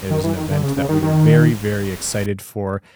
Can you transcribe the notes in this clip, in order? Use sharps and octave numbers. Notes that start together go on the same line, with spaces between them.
D#3
E3
D#3
D3
C#3
C#3
D#3
D#3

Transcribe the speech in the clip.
It is an event that we are very, very excited for.